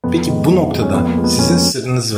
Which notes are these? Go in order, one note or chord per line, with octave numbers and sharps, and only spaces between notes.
F2 B3
D#3 G#3
F2
D#3 G#3
C#4
F2 B3
A#3
F3 G#3
B3
F2 C#4